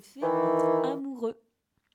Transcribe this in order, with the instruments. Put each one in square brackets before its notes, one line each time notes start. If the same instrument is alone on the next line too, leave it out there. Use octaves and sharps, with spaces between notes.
[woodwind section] D#3 E3